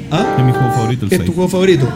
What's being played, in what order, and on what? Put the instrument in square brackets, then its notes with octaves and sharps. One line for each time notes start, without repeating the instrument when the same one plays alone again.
[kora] G4
C3 D#3 G3 A#3 A4
G4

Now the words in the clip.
¿Ah? Es mi juego favorito, el es tu juego favorito.